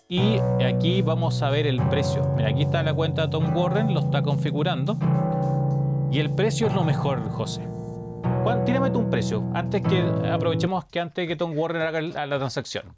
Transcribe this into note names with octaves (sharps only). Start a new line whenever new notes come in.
B1 B2 F#3 B3
F#2 C#3 E3 G3 C4
C#3 E3 G3 B3
D2 C#3 E3 G3 C4
A#1 A#2 G3
E1 E2 B2 F#3
A2 E3 G#3 C#4 E4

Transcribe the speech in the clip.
Y aquí vamos a ver el precio. Mira, aquí está la cuenta de Tom Warren, lo está configurando. Y el precio es lo mejor, José. ¿Cuán- Tírame tú un precio. Antes que aprovechemos que antes que Tom Warren haga la transacción.